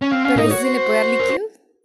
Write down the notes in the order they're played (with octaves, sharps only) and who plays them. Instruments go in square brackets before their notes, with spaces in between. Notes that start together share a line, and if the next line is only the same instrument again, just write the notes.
[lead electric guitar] C#4
[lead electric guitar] C4 [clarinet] F5
[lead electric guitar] C#4 [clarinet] F5
[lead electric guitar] D#4 [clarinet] D#5
[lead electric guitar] F#4 [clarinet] C#5
[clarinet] C5
C5
[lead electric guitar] A#4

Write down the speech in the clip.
¿Pero, ahí sí se le puede dar líquidos?